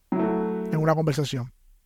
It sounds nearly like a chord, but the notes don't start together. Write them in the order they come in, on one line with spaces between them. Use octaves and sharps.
F#3 E4 A3 F#4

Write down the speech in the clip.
en una conversación.